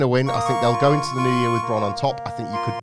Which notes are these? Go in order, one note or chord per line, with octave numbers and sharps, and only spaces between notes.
A#3 C#6
D#6
C#6
F4
F4
A#3
A#3
F4 C6